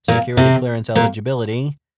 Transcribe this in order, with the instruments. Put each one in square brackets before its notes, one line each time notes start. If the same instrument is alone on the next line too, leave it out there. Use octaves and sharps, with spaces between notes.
[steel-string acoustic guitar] A#2 A#3
C3 C4
A#2 A#3